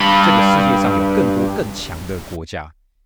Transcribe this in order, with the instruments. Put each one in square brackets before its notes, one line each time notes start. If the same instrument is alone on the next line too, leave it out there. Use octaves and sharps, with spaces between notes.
[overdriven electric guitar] G2 B5